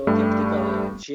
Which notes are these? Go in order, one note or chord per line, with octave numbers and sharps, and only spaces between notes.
G2 G3 A3